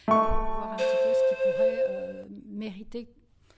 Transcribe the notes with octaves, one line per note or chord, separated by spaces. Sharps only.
A3 C#6
C5